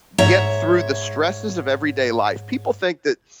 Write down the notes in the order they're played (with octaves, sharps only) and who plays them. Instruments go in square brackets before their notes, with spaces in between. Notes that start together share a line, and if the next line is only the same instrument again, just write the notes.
[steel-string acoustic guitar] G#2 C#5 E5 A#5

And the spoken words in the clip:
get through the stresses of everyday life. People think that